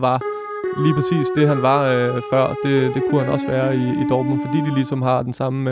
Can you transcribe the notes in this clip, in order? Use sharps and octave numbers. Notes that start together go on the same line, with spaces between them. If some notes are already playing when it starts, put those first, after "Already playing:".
G#4
F#4
A4
G#4
G#4
A4
G#4
F#4
D4
C#4
D4